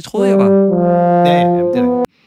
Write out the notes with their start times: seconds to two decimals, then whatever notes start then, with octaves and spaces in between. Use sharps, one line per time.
0.18 G3
0.70 F3
1.74 B3